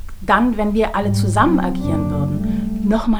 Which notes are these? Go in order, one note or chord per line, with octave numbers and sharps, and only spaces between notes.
G#2 G3
F#3 C4
F#1 D4
G3 A3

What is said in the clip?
dann, wenn wir alle zusammen agieren würden, nochmal